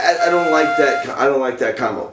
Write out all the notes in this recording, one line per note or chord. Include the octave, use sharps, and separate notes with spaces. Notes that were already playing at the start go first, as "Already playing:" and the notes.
F5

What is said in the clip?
I I don't like that I don't like that combo.